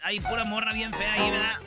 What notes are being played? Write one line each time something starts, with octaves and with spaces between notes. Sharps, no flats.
F5 F#5
D#2 A#5
C#2 G3 B4 D#5 G#5 C6